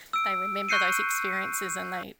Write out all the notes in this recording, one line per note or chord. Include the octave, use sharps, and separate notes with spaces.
E6 D7
C#6 F#6 G6 C7 C#7 D#7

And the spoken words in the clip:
they remember those experiences and they,